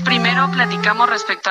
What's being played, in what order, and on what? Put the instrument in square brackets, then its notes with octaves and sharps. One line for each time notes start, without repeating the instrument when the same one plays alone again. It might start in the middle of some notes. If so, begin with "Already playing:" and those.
Already playing: [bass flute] F3
[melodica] G4
F#4
G4
G#4
A4
G#4
A4